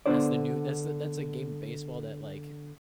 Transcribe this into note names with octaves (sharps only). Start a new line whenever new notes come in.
D3 B3 D4 D#4 C5 D5